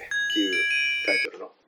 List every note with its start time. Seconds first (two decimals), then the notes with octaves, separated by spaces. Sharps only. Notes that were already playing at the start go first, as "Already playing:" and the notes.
0.11 G#6
0.30 F#7
0.53 D7
0.71 D#7
1.08 C#7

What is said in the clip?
っていうタイトルの。